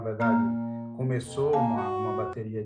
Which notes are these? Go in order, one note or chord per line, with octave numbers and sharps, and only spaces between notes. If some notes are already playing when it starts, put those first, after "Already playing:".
A#2 A#3 A#5 F6
F2
A#3 F5 G#5 A5
F#4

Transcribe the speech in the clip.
verdade, começou uma, uma bateria